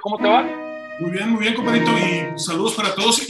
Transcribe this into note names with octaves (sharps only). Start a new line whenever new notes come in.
B3 D#4 E4
D#5
C#3 E3 D#4 F4 A#4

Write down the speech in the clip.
¿Cómo te va? Muy bien, muy bien, compadrito, y saludos para todos.